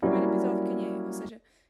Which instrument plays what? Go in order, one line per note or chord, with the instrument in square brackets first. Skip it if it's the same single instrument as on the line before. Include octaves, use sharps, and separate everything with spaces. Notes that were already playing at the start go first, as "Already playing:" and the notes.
[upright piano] F#3 G3 A#3 C#4 E4